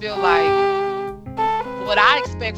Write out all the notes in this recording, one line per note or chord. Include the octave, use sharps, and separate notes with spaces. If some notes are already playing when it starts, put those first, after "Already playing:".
G4
A4
B4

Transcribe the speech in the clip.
feel like what i expect